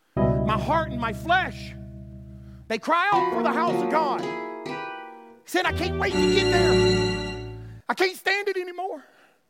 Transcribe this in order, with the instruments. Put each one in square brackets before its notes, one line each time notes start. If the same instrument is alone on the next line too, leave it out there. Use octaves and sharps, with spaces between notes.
[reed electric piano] C#2 B2 G3 E4 D#5
[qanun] F3 F#4 [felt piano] B5
[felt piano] A#3
[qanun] F3 F#3
E4 G#4
G4 B4
[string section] E2 G4
A1 F#3 D4 F#4 F6 B6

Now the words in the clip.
My heart and my flesh, they cry out for the house of God. He said, I can't wait to get there. I can't stand it anymore.